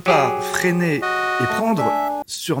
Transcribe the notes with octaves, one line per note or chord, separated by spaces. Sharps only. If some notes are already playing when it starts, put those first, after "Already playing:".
F#3 G4 G#4
F#4 D#5
A3
D4 E5 G#5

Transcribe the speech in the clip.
pas freiner et prendre sur